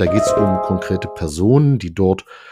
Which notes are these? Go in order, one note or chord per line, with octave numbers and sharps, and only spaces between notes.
D#5
E5
C5
G#4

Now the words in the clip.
Da geht es um konkrete Personen, die dort